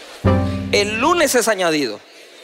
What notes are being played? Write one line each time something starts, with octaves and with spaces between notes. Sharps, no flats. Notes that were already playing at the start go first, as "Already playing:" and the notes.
A1 F#2 G3 C4 D5